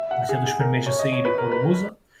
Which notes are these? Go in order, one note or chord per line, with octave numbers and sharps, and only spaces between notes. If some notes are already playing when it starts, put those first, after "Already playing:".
Already playing: E5
F#5
G#4
G#4
A#4
C#5
D#5
C#5
B4
A#4
B4